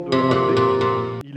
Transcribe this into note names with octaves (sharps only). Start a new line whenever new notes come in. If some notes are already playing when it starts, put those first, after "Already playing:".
Already playing: F3
C3
A#2
A#2
A#2